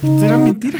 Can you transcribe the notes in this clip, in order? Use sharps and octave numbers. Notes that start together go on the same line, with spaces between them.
C#3 D#4
C#3 F#4